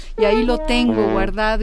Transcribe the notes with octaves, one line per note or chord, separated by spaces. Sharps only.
A4
D#4
A2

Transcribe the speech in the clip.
y ahí lo tengo guardado